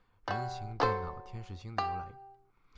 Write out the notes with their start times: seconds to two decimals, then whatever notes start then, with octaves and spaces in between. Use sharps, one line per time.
0.28 G3 F#4
0.80 F#3 A4 C5
1.78 G4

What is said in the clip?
“人形电脑天使星”的由来。